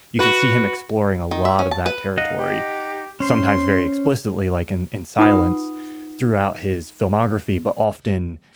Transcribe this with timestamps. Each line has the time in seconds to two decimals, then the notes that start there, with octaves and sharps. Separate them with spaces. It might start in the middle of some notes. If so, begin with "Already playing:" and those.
0.19 F#4 B4
1.31 D#3
1.45 E5
1.59 C#4
1.71 A5
1.86 B4
2.18 D#4 D#5 F5 F#5
2.37 G4
3.20 C#4 C5 C6
5.19 D#4 F4 B4 F#5 D#6